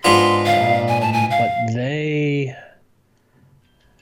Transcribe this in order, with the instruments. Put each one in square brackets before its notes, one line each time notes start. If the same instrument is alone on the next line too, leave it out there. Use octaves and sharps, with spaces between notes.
[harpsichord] G#2 G#3 B3 D4 F4 [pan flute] C6
[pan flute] F5
G#5
A5
G#5
F5